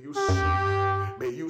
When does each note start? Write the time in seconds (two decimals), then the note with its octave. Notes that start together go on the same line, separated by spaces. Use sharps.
0.17 G4
0.29 F#2
0.42 E2
0.54 F#2
0.65 G2